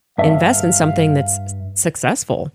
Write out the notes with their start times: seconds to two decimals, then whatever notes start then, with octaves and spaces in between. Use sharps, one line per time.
0.18 G2 E5 F5